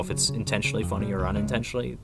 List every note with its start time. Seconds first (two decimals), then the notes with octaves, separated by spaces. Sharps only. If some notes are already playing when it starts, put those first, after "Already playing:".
Already playing: F#3
0.11 C#3
0.29 C#3
0.47 C#3
0.64 C#3
0.83 F2
1.00 B2 G3
1.19 C#2
1.35 C#2 G#3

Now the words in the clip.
if it's intentionally funny or unintentionally.